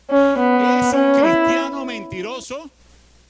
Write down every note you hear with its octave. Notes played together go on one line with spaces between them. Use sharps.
C#4
B3
C#4
E4